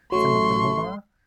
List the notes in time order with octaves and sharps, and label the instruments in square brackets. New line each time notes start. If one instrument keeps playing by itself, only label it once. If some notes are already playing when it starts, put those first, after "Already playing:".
[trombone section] A1 A3 [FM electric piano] F#3 [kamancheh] C6 [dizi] C#6